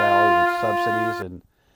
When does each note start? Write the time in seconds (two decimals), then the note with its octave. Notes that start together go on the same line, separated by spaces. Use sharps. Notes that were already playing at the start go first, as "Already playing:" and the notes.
Already playing: F4
0.47 F4